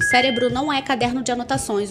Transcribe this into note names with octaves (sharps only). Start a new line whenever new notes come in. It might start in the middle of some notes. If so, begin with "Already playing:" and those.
G#6
C7
G7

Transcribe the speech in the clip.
Cérebro não é caderno de anotações.